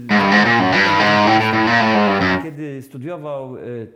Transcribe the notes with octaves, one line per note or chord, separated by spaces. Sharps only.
G#2
G2
G#2
A#2
F#2
G2
G#2
A2
A2
A2
A#2
A2
G#2
G2
F#2